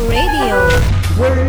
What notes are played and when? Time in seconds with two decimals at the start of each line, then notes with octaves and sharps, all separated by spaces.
0.16 A5
0.27 G#5
0.39 G4
0.51 B4